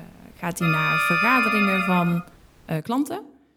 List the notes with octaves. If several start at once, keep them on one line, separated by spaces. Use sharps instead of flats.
D5 F5 D#6